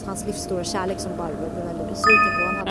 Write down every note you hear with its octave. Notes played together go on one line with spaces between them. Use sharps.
D#6 A6 D#7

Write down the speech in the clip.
hans livs stora kärlek som Barbro blev väldigt besviken på. Han hade